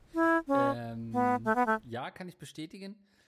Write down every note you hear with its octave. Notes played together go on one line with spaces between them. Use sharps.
E4
C#4
B3
A3
B3
A3